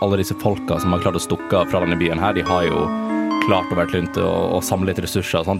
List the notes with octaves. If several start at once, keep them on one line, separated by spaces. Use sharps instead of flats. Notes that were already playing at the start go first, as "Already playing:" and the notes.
Already playing: C#6
D#4
C4
C4
E4 D#6
G#4
G#4
E4
C#4
E4
E4
C#4
A4 C#6
A3
A3
D#4
C#4 C6
C#4
C#4
C#4
F#4 C#6
C4
A3
F#4
F#4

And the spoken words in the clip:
alle disse folka som har klart å stukke fra denne byen her, de har jo klart å være rundt og, og samle litt ressurser og sånn.